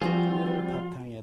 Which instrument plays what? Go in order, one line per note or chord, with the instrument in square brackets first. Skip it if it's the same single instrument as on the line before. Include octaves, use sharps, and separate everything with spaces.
[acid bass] F3 [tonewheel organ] G3 C4 [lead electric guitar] F4 [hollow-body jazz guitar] F#4 G#4